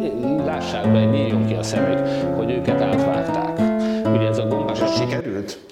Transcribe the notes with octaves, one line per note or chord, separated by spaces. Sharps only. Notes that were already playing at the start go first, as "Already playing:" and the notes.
Already playing: A3
C#4
F2
C4
A2
A2
C#3 C4
F2
C#3 B3
C4
C#4
E3
D#4
A3 F4
A2 E4
G3 D#4
E4
B2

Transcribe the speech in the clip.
lássák be, nyíljon ki a szemük, hogy őket átvágták. Ugye ez a gombás... Ez sikerült?